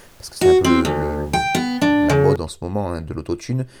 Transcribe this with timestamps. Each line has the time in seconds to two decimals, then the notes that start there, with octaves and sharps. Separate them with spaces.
0.41 F#4
0.64 C4
0.85 D2
1.33 G5
1.55 B3
1.81 D4
2.10 C#3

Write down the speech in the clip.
parce que c'est un peu le, la mode en ce moment hein, de l'autotune,